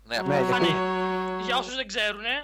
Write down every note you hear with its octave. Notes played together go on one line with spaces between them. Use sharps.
F#3 C#5